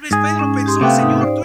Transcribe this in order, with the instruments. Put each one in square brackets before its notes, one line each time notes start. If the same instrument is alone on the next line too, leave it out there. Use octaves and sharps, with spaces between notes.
[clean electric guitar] G#2 G#4
[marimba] C#4
G4 C6 D#6
[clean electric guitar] C3 A3 B3 [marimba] F5 G5 D6
[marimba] G#2 D#4 D#6
C5 D5